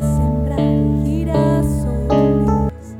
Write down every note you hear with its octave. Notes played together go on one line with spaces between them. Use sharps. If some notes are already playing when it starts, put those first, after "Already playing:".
Already playing: D2 D3 A3 D4 A4
D2 D3 A3 D4
C#2 C#3 G#3 D4
C#2 C#3 G#3 D4 G#4
A4